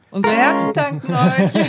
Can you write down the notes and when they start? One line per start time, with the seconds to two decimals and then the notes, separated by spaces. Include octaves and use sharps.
0.24 A#4
0.27 F4
0.30 G#3
0.32 C#4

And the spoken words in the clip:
Unsere Herzen danken euch.